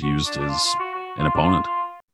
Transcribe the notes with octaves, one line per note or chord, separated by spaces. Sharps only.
F#4
D4
D4
F4
F4
F#4
F#4
F4
D4
F4
F4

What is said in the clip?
used as an opponent.